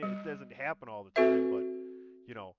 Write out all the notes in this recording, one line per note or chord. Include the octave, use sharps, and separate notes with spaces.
G3
C4 F#4 A4 B4 E5